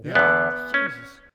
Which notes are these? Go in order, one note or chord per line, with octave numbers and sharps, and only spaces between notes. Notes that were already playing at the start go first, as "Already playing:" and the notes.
E2 D3 B3
C#4